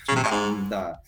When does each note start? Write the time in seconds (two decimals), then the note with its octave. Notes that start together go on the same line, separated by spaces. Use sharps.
0.08 C#3
0.16 C3
0.23 A2
0.31 G#2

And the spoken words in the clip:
там да.